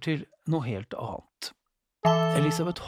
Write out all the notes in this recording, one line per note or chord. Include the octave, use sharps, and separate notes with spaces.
E3 A4 E5 A5 G7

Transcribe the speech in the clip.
til noe helt annet. Elisabeth